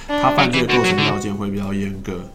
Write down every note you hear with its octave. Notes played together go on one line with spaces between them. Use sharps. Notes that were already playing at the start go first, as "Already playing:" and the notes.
D4
F#3
E3
D3 F#4
F#3
D3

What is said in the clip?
它犯罪构成要件会比较严格，